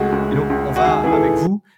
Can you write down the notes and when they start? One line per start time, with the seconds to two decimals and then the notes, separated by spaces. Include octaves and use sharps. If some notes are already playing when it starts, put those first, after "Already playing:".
Already playing: C#2 G#3 A3 F#4
0.12 C#2
0.31 C#3
0.50 C#2
0.67 G#3
0.76 F#4
0.85 D#2 G#4
1.04 E3 G#4
1.12 A4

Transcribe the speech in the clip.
Et donc, on va avec vous,